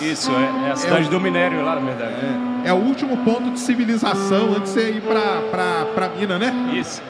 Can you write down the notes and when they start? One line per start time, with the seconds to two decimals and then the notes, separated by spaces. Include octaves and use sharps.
0.24 C4
0.71 D4
1.20 C4
2.15 B3
3.12 B3
4.07 G3
5.04 A3
5.51 A3
6.47 B3